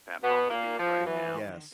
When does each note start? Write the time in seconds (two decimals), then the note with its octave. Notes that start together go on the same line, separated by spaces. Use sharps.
0.22 B2 B3
0.50 A#2 A#3
0.79 F3
1.07 E3